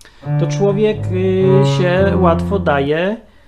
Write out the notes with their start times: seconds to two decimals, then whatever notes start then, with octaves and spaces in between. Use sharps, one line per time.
0.23 D3
0.92 G#1
1.41 C#3
1.96 F2